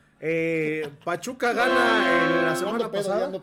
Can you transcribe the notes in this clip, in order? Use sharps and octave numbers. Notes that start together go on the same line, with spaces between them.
C4 F4 C5 C#5 E5